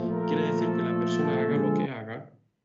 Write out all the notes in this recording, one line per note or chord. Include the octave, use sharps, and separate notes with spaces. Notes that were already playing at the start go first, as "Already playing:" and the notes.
Already playing: A#2 F3 A3
A#4
A4
D3 F3 G#3